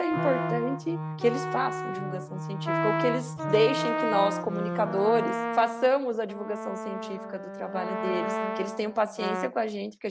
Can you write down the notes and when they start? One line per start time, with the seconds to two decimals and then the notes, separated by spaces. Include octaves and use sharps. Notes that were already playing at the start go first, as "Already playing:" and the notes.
Already playing: F4
0.13 E3
0.49 D#3
0.86 D#3
1.22 D#3 F#4
1.95 D3
2.31 D#3
2.67 E4
3.40 D3 D#4
3.76 E3
4.12 F3
4.49 F3
4.84 E3 A#3
6.30 A3
7.02 G3
7.75 A3
9.20 F#3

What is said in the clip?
é importante que eles façam divulgação científica, ou que eles deixem que nós, comunicadores, façamos a divulgação científica do trabalho deles, que eles tenham paciência com a gente, porque a